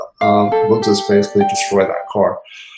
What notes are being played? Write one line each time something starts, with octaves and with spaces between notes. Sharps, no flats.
F5
A4
G4
D5
G5